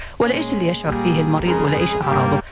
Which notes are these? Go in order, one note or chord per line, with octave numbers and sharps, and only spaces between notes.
A#2 G#3 C#4
A#2 G3 A#3 G#4
F2 C#3 G#3 A#4
G#4
G2 G3 A#3 G4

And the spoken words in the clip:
ولا إيش اللي يشعر فيه المريض ولا إيش أعراضه.